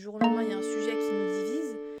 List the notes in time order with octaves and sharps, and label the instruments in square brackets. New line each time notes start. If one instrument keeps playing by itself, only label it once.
[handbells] A#3 A#5 [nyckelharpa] D4 A4